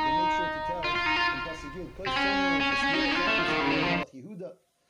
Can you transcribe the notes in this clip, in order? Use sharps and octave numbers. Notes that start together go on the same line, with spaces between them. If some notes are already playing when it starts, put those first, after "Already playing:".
Already playing: D#4
F4
F4
D#4
F4
C4
C#4
C#4
C#4
C#4
D#4
C#4
D#4
F4
A3
F3
D#3
C#3
D#3
F3